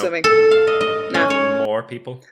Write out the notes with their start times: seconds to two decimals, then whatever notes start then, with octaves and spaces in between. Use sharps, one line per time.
0.24 A4
0.51 F5
0.67 D#5
0.81 D#5
1.14 C#4
1.30 C#5